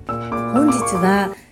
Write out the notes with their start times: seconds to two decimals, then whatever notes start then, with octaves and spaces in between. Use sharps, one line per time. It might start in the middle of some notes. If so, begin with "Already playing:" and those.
0.09 A#2 E6
0.32 A#2 D6
0.56 A#3 E6
0.68 D6
0.78 A#3 C#6
0.95 D6
1.02 G3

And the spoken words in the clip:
本日は